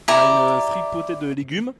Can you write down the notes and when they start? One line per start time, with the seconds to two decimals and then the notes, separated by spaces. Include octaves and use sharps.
0.08 E4 G4 D5 A#5